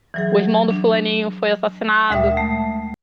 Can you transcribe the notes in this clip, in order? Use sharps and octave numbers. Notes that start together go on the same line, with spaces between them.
E3 F#3 G#4
D4
D2 A#2 G#3 E5 G5 D#6
A3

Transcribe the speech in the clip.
o irmão do fulaninho foi assassinado,